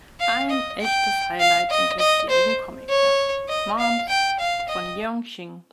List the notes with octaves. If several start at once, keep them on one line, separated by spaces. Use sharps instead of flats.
F5
D#5
G5
F5
D#5
D#5
C5
C#5
D#5
F5
G5
F5
D#5